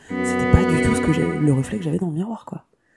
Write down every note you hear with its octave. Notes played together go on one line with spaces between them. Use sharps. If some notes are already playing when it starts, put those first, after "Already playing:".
F#2 B3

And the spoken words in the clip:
c'était pas du tout ce que le reflet que j'avais dans le miroir quoi.